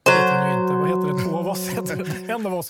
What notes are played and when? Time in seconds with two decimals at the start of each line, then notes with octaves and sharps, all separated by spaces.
0.06 F#3 C5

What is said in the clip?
heter den ju inte. Vad heter den? Två av oss heter den. En av oss,